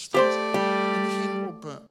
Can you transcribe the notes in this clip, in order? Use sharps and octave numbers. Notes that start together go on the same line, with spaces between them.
A3 G4 C5 D5 C6
G3